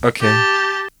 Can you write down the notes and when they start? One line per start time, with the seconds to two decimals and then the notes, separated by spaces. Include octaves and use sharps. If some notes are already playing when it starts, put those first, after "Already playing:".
0.21 G4 A5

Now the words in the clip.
Okej.